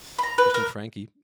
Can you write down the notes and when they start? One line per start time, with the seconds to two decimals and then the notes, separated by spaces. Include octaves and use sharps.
0.19 B5
0.23 A#5
0.38 B4
0.54 A#4